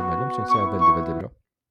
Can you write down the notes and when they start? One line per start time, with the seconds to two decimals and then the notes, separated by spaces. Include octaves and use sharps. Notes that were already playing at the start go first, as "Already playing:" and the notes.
Already playing: B3 F#4
0.50 B3 E4 C#6
0.79 C#6